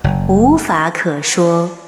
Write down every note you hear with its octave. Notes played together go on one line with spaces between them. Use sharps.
F#1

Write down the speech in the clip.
无法可说。